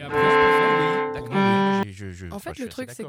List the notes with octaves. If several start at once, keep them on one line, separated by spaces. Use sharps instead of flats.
D3 C4
G3